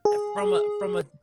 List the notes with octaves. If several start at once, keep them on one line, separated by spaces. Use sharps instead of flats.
G#4